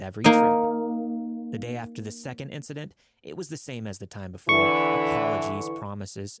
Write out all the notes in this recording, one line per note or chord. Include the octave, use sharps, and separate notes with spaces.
A#3 D#4
D3 E3 C#6